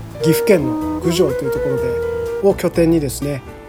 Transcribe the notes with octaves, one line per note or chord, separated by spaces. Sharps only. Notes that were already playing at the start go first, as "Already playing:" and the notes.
A#4
D#4
F#4
E4
F#4
B4
A#4
B4
A#4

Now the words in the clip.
岐阜県の郡上というところでを拠点にですね